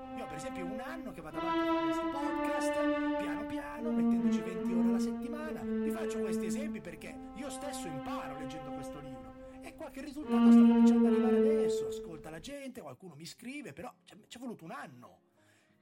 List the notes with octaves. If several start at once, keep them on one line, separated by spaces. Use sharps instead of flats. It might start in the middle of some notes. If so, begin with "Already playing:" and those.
Already playing: C4
E4
D4
A#3
A3
A#3
A3
C4
A#3
A3